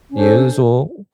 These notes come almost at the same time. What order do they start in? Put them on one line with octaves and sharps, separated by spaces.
C#4 D4 C5 A4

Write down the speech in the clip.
也就是说，